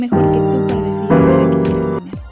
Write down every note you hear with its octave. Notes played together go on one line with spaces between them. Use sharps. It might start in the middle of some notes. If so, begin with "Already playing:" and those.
G2 D#3 G3
F#2 C#3 E3 G3 A#3 B4
C5